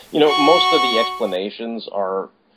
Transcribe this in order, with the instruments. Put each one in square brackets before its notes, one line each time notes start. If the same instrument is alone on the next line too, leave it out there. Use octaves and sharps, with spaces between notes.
[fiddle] F#4 C#6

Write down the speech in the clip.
you know, most of the explanations are